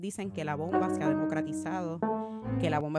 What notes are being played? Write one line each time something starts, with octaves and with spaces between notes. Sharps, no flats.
G2
D#4 F#4 C#5
D#4
A3
A1 B3 C4